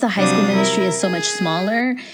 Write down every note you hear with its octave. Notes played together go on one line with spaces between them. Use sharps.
C3 F#3 G3 D4 F5 D#6
E4 A#4
G#4